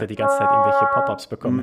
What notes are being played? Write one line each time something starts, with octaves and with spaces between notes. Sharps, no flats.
C#4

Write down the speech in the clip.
da die ganze Zeit irgendwelche Pop-ups bekomme.